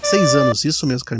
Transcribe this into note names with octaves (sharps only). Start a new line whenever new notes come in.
D5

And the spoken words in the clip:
Seis anos, isso mesmo, cara.